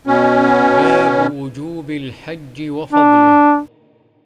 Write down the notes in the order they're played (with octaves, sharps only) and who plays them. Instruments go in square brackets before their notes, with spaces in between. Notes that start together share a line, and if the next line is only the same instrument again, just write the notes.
[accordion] B2 C#4
[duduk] D4